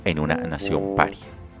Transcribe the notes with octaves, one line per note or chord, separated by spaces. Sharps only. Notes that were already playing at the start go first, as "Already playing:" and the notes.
B3
G2